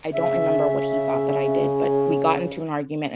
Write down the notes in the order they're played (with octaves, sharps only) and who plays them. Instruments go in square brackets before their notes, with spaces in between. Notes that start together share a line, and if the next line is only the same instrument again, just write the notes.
[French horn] C#3 [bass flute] E5